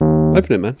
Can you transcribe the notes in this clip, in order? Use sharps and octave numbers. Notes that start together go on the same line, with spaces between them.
D#2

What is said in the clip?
Open it, man.